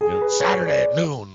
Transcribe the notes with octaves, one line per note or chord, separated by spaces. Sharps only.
G#4
B4
C#5
C#5
D5